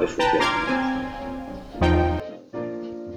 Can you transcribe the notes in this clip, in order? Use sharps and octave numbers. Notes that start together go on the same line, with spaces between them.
B4 G5 A5 A#5
A#5 C6 D6 F6 G#6
C4 G#5
E2 F3 D#4 G5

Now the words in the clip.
les funciona, no lo sé.